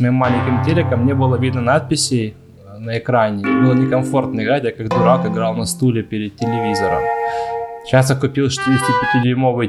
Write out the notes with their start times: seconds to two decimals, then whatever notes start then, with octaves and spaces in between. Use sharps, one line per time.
0.24 G2 C3
3.44 C4 D#4 G4 A4
4.91 F3 C4 B4
6.41 A#4 F5 G#5
8.58 G4
8.70 G4
8.82 B4
9.03 G#5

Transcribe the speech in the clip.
моим маленьким телеком не было видно надписей на экране. И было некомфортно играть, я как дурак играл на стуле перед телевизором. Сейчас я купил 65-дюймовый